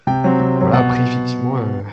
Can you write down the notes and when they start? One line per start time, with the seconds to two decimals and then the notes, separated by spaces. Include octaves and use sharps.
0.07 C3 G5
0.24 F#3 C4
0.40 C3
0.56 F#3 C4
0.73 B2 F#5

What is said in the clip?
Voilà, après, effectivement,